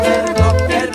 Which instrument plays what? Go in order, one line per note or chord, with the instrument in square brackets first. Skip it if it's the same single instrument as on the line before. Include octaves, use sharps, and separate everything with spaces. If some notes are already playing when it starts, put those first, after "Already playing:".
Already playing: [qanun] A3
C4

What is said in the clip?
del rock and